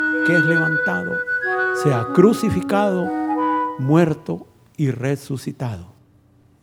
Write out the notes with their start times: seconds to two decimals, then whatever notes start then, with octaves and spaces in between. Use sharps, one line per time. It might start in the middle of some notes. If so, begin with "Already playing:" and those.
Already playing: D#4 F#6
0.13 B4
0.46 B4
0.77 B4
1.09 B4 F#6
1.26 F#6
1.41 F#4 G#6
1.50 D#6
1.57 F#6
1.74 B4 D#6
2.06 C#4
2.38 C#4
2.70 B4
3.02 D#4 F#5
3.27 G#5
3.34 B4 B5